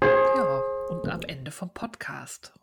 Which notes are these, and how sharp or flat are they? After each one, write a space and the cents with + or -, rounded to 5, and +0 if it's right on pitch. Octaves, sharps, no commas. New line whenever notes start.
G#4 +0 C5 +35